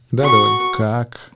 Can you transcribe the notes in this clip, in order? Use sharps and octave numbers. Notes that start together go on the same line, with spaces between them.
F#4 C#6